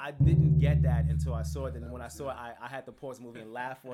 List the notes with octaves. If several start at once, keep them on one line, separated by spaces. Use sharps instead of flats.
D#2 C#3